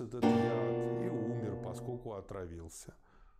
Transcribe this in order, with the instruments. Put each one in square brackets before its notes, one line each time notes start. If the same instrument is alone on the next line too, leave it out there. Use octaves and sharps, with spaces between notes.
[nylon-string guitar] B2 A#3 D4 F4 F#5 G5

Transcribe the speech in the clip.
этот яд и умер, поскольку отравился.